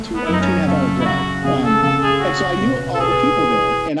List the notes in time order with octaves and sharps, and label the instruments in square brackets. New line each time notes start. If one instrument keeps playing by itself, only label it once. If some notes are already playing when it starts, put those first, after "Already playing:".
Already playing: [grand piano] A3
[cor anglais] B3
E4
[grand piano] F#2 [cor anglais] D#4
[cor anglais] C#4
[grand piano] C#3 [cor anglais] A3
[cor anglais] E4
[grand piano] C#3 [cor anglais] F#4
[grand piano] C#3 [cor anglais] G#4
[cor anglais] A4
[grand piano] C#3 [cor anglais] A4
[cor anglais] G#4
[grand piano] C#4 [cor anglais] F#4
[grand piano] B2
[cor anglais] A4
[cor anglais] G#4 [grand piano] B4
[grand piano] E3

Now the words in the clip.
two uh, two and a half hour drive. Um, and so I knew all the people there. And